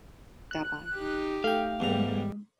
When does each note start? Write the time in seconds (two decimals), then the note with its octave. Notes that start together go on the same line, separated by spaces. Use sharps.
0.51 F#6
0.95 D#4 G4
1.44 A3 F5 G5
1.80 E2 G#2 G3 A#5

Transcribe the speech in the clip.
dabei. Genau.